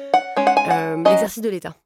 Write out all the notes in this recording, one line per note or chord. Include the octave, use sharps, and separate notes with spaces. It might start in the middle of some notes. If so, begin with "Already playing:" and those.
Already playing: C#4
F#5
G#3 C#4
F#5
G#5
F#5
F#3 C#4 D#5